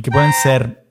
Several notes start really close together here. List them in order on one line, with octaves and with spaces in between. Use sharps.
G5 A#5 C5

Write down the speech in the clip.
que pueden ser